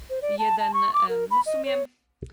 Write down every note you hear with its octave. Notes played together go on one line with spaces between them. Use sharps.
C5
D5
A5
A5
C#6
D6
A#4
B5
D#5
C#5